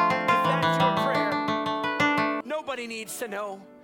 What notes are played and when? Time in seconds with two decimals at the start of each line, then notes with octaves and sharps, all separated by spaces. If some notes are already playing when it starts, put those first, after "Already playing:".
Already playing: F3 A3 D4 F4
0.10 C4
0.28 F4
0.44 E3
0.62 E3
0.80 G3
0.97 A3
1.15 D4
1.32 D4
1.48 A3
1.66 A3
1.84 B4
2.00 D4
2.17 A3